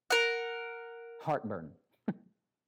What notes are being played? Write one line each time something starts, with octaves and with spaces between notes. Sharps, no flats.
A#4 F#5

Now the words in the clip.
heartburn.